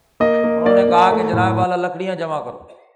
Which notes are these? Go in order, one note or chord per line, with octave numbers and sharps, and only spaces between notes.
A#3 D#5
A#3
A#3 D5
A#3
A3
A2